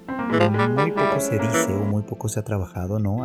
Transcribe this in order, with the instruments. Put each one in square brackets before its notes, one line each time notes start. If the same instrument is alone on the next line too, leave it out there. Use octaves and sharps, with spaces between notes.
[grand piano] C4
A#3
[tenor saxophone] E3 [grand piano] G#3
[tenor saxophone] F3 [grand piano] G3
[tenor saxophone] G3 [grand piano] G#3
[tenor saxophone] G3
[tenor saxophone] G3 [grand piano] E4
[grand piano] C#4
A#3
[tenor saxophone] E3